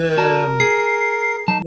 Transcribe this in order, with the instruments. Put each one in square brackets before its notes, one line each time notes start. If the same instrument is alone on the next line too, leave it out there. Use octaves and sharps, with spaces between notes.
[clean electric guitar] F#4 D5 A5 [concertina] A#4
[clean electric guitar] G#4 [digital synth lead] C7
[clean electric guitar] F#3 A5 [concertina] D#4